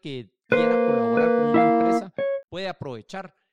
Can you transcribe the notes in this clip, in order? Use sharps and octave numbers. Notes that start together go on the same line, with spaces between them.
A#3 B4 C5
B4
E4 E5 F5
C#5